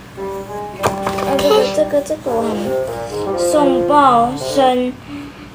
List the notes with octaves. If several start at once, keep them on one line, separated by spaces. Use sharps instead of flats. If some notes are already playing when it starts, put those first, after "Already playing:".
G3
G#3
G3
G2
G#2
A#2
C3
A#2
G#2
G3
F3
G3
F3
D3
C3
D3